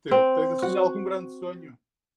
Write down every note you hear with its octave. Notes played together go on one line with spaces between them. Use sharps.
C4
F#4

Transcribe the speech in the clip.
teu? Tens assim algum grande sonho